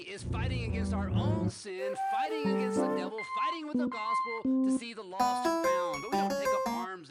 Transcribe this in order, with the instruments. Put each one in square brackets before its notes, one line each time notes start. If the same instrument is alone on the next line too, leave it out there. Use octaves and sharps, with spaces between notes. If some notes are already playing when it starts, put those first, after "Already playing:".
[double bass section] F#1 B1 F2 A#2
E2 G3
A1 G#2 F3 F#3
[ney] C5
G5
A4
[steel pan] G3 A#5
C4 D4 F4
[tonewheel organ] C6
B3
C6
C4
[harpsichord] B3
E4
C5
C#6
G3
C#4
C5
A#3